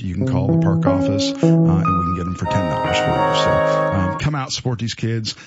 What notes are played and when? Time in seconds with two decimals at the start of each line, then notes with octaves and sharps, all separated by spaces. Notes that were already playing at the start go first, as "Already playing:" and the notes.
0.21 C3
0.49 E3
0.87 C#4
1.43 E3
1.85 D#6
2.45 G#3 C4 D#4 A#5
2.85 D#3 A#4 F#5
3.14 C#5